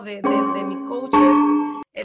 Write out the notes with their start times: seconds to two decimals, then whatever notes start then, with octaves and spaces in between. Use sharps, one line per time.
0.24 C#4 G#4 C#5 C6
1.13 D4 G#4 A5 A#5 C#6